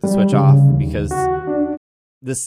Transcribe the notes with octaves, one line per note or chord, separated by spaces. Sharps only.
G3
C#3
D#2
F#4
D4